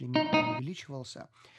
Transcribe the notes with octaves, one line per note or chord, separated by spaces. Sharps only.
D#4
D#4